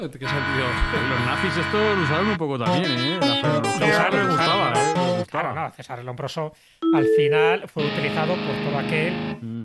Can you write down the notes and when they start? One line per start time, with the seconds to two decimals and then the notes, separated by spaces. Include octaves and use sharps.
0.24 F#2 C#3 G#3 E4 F#6
2.66 F3
2.84 E4
2.96 E4
3.21 C#4
3.44 D3
3.64 G4
3.81 G#3
4.12 C4
4.40 E4
4.75 G#4
4.95 F3
6.82 E4
6.98 A4
7.79 D#2 G#3